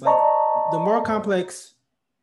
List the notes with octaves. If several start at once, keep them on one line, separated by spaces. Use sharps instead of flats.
C5 D5 D#5 A5 A#5 C#6